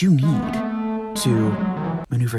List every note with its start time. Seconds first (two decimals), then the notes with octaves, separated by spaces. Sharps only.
0.23 G#3
0.33 B3
0.43 A3
0.48 B3
0.53 A3
1.15 G#3
1.31 F#3
1.37 G#3
1.44 F#3
1.52 G#3
1.59 F#3
1.77 D#3
1.84 E3